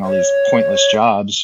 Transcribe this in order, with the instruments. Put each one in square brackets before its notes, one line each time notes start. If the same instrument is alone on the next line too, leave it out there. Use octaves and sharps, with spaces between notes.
[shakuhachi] C#5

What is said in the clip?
all these pointless jobs